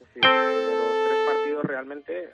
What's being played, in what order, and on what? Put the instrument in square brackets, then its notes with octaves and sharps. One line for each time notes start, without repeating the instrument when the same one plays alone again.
[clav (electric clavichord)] C4 C5 G5 [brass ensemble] A4